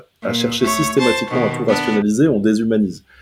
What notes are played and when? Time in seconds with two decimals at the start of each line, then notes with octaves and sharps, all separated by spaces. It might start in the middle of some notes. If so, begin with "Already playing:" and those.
0.23 A#2
0.61 A3 C#5
0.99 C5 A5
1.30 B2 D#3
1.68 B3 D4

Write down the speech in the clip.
à, chercher systématiquement à tout rationaliser, on déshumanise.